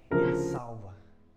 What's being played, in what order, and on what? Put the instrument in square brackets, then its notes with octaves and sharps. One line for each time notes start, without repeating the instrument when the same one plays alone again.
[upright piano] D2 C#3 F3 A#4